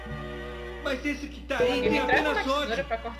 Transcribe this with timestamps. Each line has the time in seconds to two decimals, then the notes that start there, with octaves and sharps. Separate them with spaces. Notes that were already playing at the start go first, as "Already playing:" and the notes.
0.06 D3 A3
1.60 B4
1.86 A4
2.13 A4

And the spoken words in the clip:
Mas esse que tá aí Alguém tem apenas ódio.